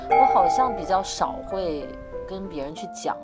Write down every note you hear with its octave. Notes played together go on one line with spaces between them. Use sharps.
A#4 D5 G5 G#5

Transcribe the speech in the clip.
我好像比较少会跟别人去讲。